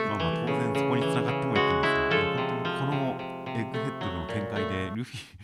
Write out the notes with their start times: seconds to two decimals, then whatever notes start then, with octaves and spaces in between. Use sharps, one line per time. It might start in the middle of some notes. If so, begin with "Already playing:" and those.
Already playing: C3 A3
0.20 E3
0.47 C#3
0.75 C#3
1.01 E3
1.28 C#3
1.55 G#3 F#4
1.83 G#3 E4
2.11 F3 A4
2.37 C3
2.65 F3
2.92 C3
3.19 C3
3.46 C3
3.74 A3
4.01 F#3
4.29 A#2
4.56 A3